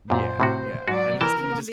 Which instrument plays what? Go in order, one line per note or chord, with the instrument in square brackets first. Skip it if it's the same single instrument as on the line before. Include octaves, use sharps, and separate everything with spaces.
[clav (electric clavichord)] F#2 A#2 [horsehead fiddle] C5
[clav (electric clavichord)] A2 C3 F#4
[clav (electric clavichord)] G#2 F#4 [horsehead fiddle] F#3 D5
[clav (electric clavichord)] E3 G5 A5 [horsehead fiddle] A#4